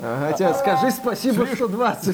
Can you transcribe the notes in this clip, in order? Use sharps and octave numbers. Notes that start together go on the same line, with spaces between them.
C4
C#4
C4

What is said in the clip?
Хотя а- скажи спасибо, слишком- что 20.